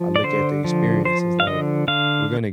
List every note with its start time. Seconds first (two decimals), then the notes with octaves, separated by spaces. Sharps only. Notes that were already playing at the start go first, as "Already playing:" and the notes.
Already playing: F3
0.16 D5
0.24 D3 C5
0.64 F3
1.05 F3 C5
1.40 F5
1.47 D3 D#5
1.88 D3 F5